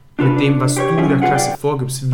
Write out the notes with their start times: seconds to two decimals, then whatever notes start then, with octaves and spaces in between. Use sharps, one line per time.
0.19 D4 F4 A4 B4
0.37 D4
0.77 G4 C5 C#5
0.98 F#2 C#4 F4 G#4 E5
1.22 F#2 C3 F4 G#4 B4 F#5
1.35 G#4 D5 G5